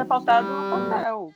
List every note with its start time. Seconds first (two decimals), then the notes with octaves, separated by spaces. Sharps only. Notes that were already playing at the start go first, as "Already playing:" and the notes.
Already playing: D#3 F#3 C4 F#4
0.27 E3 G3
0.72 A2 F#3 B3 F#4